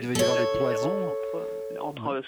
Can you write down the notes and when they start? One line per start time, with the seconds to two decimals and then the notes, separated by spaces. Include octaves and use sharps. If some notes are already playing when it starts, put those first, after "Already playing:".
0.15 A4 C#5